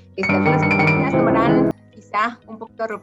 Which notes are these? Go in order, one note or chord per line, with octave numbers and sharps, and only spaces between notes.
C#7
G2 D7
D#3 G3 C#7
G2 C#7
D7
D#3 G3 C#7 D7
C#2
C3 E3 G#3 C4
C#2
C3 E3 G#3 C4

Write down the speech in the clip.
este, algunas familias tomarán quizá un poquito